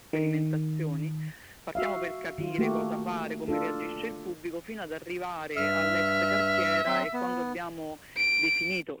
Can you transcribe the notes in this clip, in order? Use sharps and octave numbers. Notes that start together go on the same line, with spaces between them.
D#3
F#4 E5 F5
D#3 F4
A3 A#3 F#4 G4
D4 F4 A4
G2 E5 F6
F#3 C4 C6
B3
D7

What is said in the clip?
sperimentazioni. Partiamo per capire cosa fare, come reagisce il pubblico fino ad arrivare all'ex cartiera e quando abbiamo definito